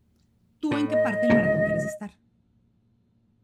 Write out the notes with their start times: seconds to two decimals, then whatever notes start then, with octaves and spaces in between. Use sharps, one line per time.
0.71 A2
0.89 D#5
1.30 D1 C#2 A#2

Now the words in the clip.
¿Tú en qué parte del maratón quieres estar?